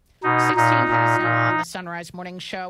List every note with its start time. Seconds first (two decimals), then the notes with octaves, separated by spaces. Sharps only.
0.23 B2 D#4
0.56 A#2 D#4
0.89 A#2
1.22 A#2